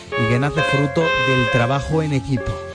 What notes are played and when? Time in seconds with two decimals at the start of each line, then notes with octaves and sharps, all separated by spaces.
0.12 G#4 C#5
0.57 C5 C#5 F5
1.02 G#4 C5
1.47 C#5 F5
1.92 C#4
2.37 G4 C#5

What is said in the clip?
y que nace fruto del trabajo en equipo.